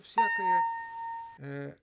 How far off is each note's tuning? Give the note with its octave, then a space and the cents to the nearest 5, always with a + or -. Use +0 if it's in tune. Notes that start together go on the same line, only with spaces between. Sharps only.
A#5 -25